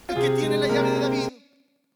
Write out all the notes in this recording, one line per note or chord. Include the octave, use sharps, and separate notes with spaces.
F4
C3 G#4
G#3
C3 A#3 A#4
C4